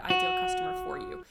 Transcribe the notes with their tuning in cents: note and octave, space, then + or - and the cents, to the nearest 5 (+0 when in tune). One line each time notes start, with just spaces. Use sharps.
F#4 -10